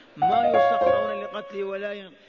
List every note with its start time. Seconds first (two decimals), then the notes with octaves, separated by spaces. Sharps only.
0.22 F#5
0.32 F5
0.43 D#5
0.54 C#5 F5
0.81 C5
0.86 C#5